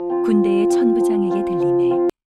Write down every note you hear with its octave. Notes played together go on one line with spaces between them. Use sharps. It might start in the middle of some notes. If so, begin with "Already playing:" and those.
Already playing: F3
C4 F4
F3
C4 F4
F3
C4 F4
F3
C4 F4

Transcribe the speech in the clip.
군대의 천부장에게 들림에